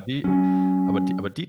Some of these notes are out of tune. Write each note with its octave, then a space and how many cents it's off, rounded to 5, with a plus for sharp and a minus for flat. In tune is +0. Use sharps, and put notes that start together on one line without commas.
F#3 +20 C#4 +0